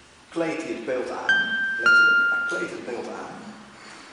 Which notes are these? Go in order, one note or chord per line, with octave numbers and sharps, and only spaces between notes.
G6
F6